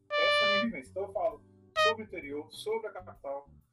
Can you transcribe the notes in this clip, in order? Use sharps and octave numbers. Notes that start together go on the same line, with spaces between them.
D5
D#5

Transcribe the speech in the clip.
essa é a minha vivência. Então eu falo sobre o interior, sobre a capital,